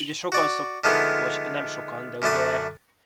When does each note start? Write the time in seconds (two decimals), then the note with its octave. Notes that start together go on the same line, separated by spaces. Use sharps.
0.32 F#4 D5
0.84 D3 D#3 F3 G#3 A3 B3
2.22 F#2 D3 A3 A5 D#6